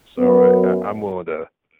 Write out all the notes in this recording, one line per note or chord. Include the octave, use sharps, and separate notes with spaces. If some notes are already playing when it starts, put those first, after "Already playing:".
F#2 F#3 B3